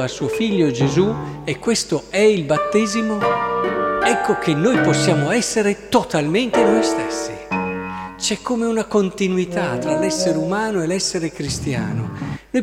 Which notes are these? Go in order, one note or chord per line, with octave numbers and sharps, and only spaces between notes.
A4
D#7
A#4
D2
D5
B1 A#4 D5 F5 B5
G2 A3 F#4
G4 F5 G5 G#5
C#2 D#4 D5 E5 F#5
E4 F#4 A4 A#4 D5
F#2 D#7
F3
B2
D#4
F#3
G1 D#2 B2 G3
C#3 E3 A3
F3 A3
A#2 D3 D#3 F#3
G2
D1 C#2 D3 C#4